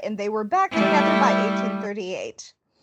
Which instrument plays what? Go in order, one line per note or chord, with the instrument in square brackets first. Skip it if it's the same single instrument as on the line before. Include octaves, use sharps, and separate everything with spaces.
[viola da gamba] G3 A3 E4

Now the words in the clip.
and they were back together by 1838.